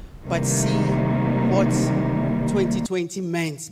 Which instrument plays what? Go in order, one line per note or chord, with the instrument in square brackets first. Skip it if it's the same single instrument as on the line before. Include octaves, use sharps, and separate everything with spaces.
[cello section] C3 D#3 E3 G3 A3 A#3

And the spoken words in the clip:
but see what 2020 meant.